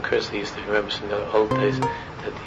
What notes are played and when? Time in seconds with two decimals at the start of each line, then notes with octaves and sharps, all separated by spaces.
1.51 C3 C5
1.82 A#4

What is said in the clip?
curse he used to remember from the old days that